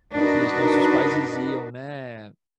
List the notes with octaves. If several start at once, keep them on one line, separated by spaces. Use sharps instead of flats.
D4 D#4 F#4 A#4 B4